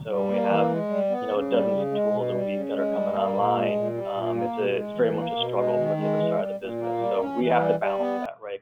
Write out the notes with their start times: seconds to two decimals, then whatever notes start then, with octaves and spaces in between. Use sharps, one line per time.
0.08 G3
0.29 A#3
0.49 E3
0.70 G#3
0.89 G3
1.10 B3
1.30 C#3
1.50 G3
1.71 C#3
1.91 G#3
2.11 B2
2.31 G3
2.52 C#3
2.72 G#3
2.92 G3
3.13 A#3
3.33 A#2
3.54 G#3
3.74 A#2
3.94 G3
4.14 A#2
4.34 A#3
4.54 B2
4.75 G#3
4.95 E3
5.15 A#3
5.36 B2
5.56 G#3
5.76 D#3
5.97 G#3
6.17 E3
6.37 G3
6.57 A#2
6.78 A#3
6.98 G3
7.18 C#4
7.38 E3
7.59 G3
7.79 G3
8.00 B3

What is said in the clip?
So when we have, you know, dozens of tools a week that are coming online, um, it's a, it's very much a struggle for the other side of the business. So we have to balance that, right?